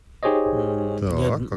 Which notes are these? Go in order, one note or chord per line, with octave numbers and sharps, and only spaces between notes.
D#4 G4 G#4 C5 C#5 D#5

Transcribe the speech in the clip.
неод...